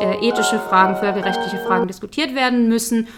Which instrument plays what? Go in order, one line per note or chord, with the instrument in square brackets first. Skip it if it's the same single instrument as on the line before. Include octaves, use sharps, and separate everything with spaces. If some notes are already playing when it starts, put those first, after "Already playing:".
Already playing: [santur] G#3
F#5
F#3 F5
F#5
F#3 F#5
F#5
A#3 G5
A#3